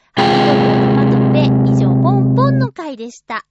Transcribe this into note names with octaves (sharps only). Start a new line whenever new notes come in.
C3 G#3 F4 G#4 G5